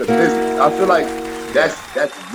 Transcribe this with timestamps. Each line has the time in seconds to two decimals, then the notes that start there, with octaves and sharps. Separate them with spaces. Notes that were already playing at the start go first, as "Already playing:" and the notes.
0.08 A#3 E4 F#4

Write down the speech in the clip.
a business. I feel like that's that's